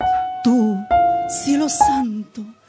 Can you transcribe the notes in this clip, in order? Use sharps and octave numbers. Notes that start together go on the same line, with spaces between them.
F#5
F5
G#5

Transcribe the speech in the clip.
Tú, cielo santo,